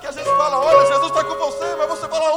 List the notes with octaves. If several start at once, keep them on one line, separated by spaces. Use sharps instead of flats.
D#5
F3 C#5
D#5
C#3 C#5
G#3
G#3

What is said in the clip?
que a gente fala: Olha, Jesus está com você, mas você fala: